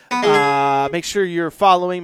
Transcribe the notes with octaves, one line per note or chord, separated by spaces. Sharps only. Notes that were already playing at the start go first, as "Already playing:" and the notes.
B3
G#3
G#4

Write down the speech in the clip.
Uh, make sure you're following.